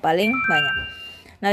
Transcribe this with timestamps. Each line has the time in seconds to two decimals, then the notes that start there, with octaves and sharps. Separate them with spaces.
0.23 D7
0.33 E6
0.44 G6
0.55 F7